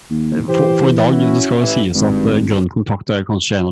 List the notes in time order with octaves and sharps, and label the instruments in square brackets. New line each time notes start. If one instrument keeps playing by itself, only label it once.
[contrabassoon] D#2
[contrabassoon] E3 [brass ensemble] G4 C5
[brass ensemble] C#4 E4 F#4
A1 E3 E4
[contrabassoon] G#1 [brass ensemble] G2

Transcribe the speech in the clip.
For, for, i dag, det skal jo sies at uh, Grønn Kontakt er kanskje en